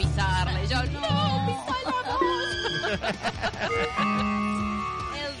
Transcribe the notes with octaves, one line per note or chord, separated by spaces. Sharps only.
D2 A#2 D3 D#3
G#2 E3 F3 G3
F4 G6 G#6
A#4 D#6 C7 C#7
G#3 C#6 D6 C7